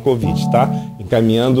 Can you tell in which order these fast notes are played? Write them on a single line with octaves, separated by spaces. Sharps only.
D3 A3 F#3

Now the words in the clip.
Covid, tá? Encaminhando